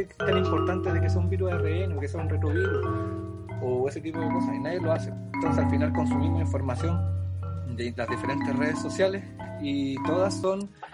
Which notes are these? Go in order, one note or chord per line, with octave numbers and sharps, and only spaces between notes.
F#2 C#3 F#3 G#4
F#4
E4
F#4
F#2 C#3 F#3
F#2 C#3 F#3 G#4
F#2 C#3 F#3
B4
A4
G#4
F#4
A2 F#3 E4
A2 F#3
A2 F#3 C#4
B3
C#4
A2 F#3
C#4
F#2 C#3 E3 B3
B3
B3
F#2 C#3 E3 C#4
F#2 C#3 E3
F#2 C#3 E3
G#2 F#3 D#4
C#4
B3
C#4
G#2 F#3 D#4
G#2 F#3
C#4
G#2 F#3 D#4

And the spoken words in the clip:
es tan importante de que sea un virus ARN o que sea un retrovirus? O ese tipo de cosas. Y nadie lo hace. Entonces al final consumimos información de las diferentes redes sociales y todas son